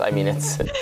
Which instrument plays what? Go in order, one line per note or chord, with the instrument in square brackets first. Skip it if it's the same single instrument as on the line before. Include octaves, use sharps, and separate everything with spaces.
[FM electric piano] D3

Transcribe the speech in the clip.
I mean, it's,